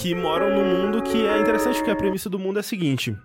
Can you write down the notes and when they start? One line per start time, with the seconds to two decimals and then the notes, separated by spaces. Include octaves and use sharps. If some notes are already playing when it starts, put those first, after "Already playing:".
Already playing: C5
0.12 F#4 A4
0.36 C#4 C#5
0.60 F#4 A4
0.83 C#4
1.06 F#4 A4
1.29 D#4 C#5
1.53 G#4
1.76 D#4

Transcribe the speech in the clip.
Que moram num mundo que é interessante, porque a premissa do mundo é a seguinte: